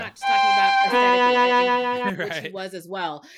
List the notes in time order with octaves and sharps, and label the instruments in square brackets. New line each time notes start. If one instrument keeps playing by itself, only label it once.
[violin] G5 C6
B3